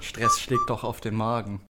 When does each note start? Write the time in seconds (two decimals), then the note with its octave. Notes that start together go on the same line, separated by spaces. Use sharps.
0.24 D6
0.54 D6